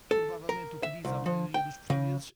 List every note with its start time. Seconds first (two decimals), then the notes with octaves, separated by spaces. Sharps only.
0.11 A4
0.49 A#4
0.83 E5
1.05 C2
1.26 F3
1.54 G5
1.90 C#3